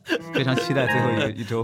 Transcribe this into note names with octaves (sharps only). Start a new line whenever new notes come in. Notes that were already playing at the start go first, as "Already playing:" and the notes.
E3
F4
G#2 D#3 C5 G#5 A#5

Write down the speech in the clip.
非常期待最后一一周。